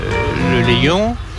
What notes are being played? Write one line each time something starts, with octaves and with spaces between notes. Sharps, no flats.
A#4 D5
F3 G#4 B4
F#3 B3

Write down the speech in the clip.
le Léon,